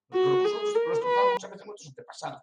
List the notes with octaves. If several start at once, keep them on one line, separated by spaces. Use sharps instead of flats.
F#4
G#4
A#4
B4